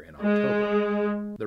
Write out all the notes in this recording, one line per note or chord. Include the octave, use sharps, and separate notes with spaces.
G#3